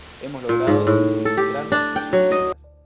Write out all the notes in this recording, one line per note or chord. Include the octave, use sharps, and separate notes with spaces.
A#2
G#2
A2
A4
G4
D4
G5
F#3
D#5